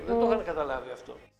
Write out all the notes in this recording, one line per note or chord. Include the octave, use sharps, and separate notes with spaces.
A#3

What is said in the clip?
Δεν το είχαν καταλάβει αυτό.